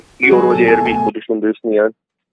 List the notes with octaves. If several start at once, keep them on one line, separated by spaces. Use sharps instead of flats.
F#4
F#3 G#4
B2 A4
G#5
A3
G#5